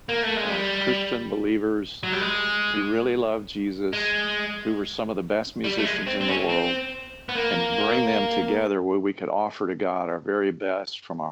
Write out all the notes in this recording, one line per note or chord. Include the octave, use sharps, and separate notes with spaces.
A#3
A3
G#3
G3
F#3
G3
G#3
G#3
G3
A3
G#3
C4
C4
C#4
C4
B3
A#3